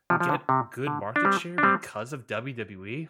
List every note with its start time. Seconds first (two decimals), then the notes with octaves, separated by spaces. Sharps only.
0.10 C3 F3
0.20 F3
0.29 D3
0.49 C3
0.87 D3
1.16 D4
1.25 G3 C4
1.58 D4
1.63 G3 C4